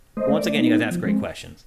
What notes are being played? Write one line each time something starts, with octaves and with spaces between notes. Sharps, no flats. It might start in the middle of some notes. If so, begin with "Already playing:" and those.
A3 C5 D#5
A3 D5
B3 D#4
F3
G#3 C4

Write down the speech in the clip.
Once again, you guys ask great questions.